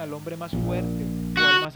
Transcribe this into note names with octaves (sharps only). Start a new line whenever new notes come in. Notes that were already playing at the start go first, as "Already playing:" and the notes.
A#1 A#2
F#4